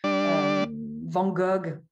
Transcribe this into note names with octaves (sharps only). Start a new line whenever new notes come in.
G3 D4 D5